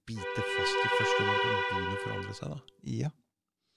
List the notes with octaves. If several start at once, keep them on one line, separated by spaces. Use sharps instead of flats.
G4 B4